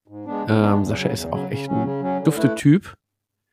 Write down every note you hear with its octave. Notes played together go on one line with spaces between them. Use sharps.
G#2
G#3 B3 D4
G#2
G#3 B3 D4
E2
C#3 F#3
E2
C#3 F#3
C#3
F#3 C#4
C#3
F#3 C#4
D3
A3 E4 B4